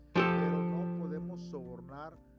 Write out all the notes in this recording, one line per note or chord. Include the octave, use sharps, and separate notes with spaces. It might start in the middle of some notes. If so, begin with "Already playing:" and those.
F3 G4 A4